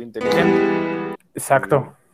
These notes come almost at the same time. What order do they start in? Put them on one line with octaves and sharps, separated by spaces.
B3 G#3 E3 G3